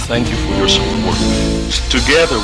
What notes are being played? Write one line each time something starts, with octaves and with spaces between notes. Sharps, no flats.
D#3
G3 B3 D4
A2
E3 A3 C#4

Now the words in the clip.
thank you for your support. Together,